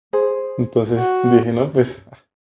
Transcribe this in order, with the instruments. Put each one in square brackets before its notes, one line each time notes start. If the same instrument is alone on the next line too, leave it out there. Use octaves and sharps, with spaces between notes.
[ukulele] G#4 C5
[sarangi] F#4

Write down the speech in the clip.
Entonces dije, no, pues